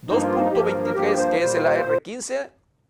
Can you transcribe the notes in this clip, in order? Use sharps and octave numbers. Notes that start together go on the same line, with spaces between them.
G2 F3 A#3 D#4
F4
D#4
G2 F3 A#3 G4
A#4
A#4
G2 F3 A#3 G4
C5
A#2 G3 A#3 C5
A#2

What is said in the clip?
2.23 que es el AR-15,